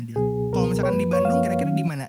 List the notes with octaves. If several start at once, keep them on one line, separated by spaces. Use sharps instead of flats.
C#2 B2 F#3 B3 G#4
C#2 B2 F#3 B3 A#4
C#5
F#2 F3 A#3 B4
C#5
F#2 F3 A#3 F5
D#3 F#3 C#4